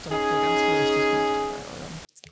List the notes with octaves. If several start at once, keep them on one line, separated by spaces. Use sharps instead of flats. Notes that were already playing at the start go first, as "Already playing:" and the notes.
C#4 D#4 G#4